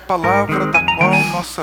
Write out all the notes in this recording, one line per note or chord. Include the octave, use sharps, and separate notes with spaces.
G#2 A#4
D#3 G#3 C4
F2 G#5
A#5
D#3 G3 A#3 G5
G#5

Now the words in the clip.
palavra da qual nossa